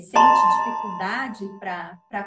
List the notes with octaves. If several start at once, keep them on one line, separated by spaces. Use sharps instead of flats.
D#5 A5 A#5 C6